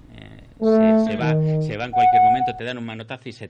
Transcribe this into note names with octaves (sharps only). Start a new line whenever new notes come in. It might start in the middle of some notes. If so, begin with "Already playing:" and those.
A3
D#3
F#5